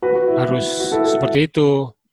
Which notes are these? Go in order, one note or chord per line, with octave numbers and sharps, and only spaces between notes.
F#4 B4
F#4
E4
F#4
E4 A4
E4 A4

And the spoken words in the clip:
harus seperti itu.